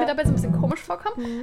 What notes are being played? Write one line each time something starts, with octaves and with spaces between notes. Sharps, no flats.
A#2 E3 F#3
F3 G3
E3 F#3
A#2